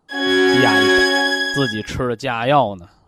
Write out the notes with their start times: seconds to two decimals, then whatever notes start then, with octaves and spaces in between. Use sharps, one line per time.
0.13 C#4 F#4 G#6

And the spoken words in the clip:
啊，低压一百，自己吃了降压药呢，